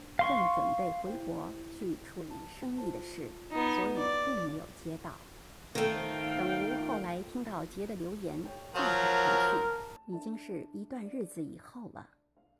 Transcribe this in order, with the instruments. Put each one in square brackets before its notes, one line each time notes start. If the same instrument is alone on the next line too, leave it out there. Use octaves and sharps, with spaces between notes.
[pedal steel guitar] F5 C6 C#6
[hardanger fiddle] B3 D#4
D5
[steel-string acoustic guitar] D#3 A3 [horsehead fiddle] F5 G5
[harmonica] F3 F#3 [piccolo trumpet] A#4